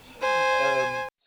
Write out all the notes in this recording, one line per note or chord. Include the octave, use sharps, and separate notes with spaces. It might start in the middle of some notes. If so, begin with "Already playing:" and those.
C5 G#5